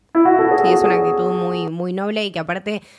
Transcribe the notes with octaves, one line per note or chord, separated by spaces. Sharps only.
E4
F#4
A4
G#4
F#4
G#4